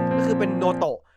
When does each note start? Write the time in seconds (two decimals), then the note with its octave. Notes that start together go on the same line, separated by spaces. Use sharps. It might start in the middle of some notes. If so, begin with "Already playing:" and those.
Already playing: A#2 F3 C4
0.11 C4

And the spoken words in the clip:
ก็คือเป็นโนโตะ